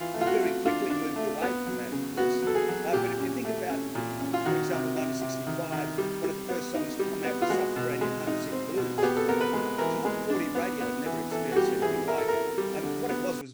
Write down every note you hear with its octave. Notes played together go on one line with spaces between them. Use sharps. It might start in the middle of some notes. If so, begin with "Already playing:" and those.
Already playing: E3 F4
A3
F4
F#4
A3
D4 F4
D4
A3
B3
F#3
C#3
B3 F#4
F#3 A4
G#4
F#3
A#2 G4
C#4
A3
C#4
A#2
C#4
F4
D#3 F#4
C3
C3
C3
D#3
D#3
G3
G3
B3
D#4
G3
B3
F4
G#3 F#4
B2
G#3
D#4
C4
B2
G#4
B3 G4
A4
B3 A#4
B4
G#3
E3 A#4
G#3
D4
B3
B3
E3
E3 A4
F#4
G3 G4
E3 G#4
E4 A#4
A4
E4 A#4
G3
D3
B3